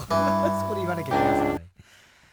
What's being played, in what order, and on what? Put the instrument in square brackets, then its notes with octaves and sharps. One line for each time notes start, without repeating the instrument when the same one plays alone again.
[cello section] G2 [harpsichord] E3 [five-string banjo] B4
[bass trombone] C#2 [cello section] D4 [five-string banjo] G4 A#4 G#5